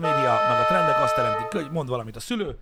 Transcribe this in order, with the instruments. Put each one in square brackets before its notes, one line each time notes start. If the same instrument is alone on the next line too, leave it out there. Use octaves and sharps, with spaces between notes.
[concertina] A4 D#5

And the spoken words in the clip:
media, meg a trendek azt teremtik hogy mond valamit a szülő,